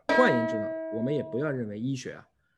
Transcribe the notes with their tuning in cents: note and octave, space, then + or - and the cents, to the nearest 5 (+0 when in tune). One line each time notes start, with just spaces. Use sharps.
E4 -40